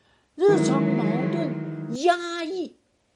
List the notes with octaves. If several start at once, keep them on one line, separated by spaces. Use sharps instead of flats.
D#3 E3 F#3 G#3